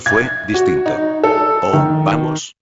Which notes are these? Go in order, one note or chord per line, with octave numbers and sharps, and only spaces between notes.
G#6
F#4
D#4
A4
D#3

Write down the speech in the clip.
fue, distinto. Oh, vamos,